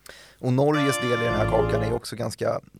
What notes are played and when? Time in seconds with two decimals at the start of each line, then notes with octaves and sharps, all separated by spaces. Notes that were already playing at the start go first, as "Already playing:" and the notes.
0.74 D4 F4 D5
1.26 A1
1.58 G#4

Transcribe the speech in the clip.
Och Norges del i den här kakan är också ganska